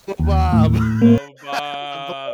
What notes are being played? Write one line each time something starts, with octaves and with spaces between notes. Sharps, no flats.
D#2
A2
A#3